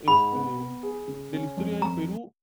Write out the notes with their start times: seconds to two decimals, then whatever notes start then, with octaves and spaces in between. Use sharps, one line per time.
0.08 G#2 B5
0.32 B3
0.57 B3
0.83 G#4
1.08 C#3
1.33 C#4
1.57 F2
1.82 F2 A#5